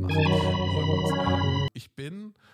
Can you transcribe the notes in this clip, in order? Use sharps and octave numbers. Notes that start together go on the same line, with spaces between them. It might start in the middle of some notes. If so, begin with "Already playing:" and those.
Already playing: F#2
D#3 G#5
A5
F#3 B5
F#2
F#2
D#3
F#3
C#4
F#2
C#3